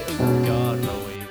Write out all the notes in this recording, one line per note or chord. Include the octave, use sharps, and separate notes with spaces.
G#2 B2 G#3 C#4